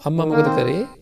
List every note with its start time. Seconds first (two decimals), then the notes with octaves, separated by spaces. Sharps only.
0.17 D#3
0.31 A#3
0.45 C4